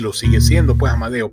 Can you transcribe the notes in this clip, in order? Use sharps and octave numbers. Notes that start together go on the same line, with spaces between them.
D2 A#2